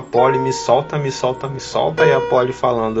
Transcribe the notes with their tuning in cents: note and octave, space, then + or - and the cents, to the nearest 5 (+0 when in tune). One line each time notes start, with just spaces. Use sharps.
A#4 -20
A#4 +45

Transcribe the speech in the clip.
Polly, me solta, me solta, me solta, e a Polly falando,